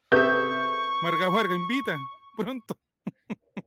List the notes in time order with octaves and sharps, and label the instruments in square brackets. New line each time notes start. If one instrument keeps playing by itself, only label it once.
[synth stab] C3 E5 [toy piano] G#4 A4 B4 [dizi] C#6 [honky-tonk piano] G6